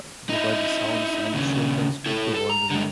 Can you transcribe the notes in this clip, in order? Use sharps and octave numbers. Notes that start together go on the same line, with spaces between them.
D#4 E4
D#2 C#3
E4 A4
A4
A#5
D3 G#3